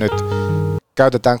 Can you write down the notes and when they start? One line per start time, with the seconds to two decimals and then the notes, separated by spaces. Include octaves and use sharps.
0.08 A#4
0.12 G2 G#4
0.31 G2 A#4
0.49 D#3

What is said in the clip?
nyt, käytetään